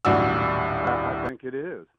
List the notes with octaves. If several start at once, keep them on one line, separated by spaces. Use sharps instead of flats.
D#1 B1 A2 D4 F#4 E6